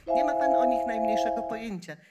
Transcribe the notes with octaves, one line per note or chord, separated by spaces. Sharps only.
E4 C5 E5 F5 G#5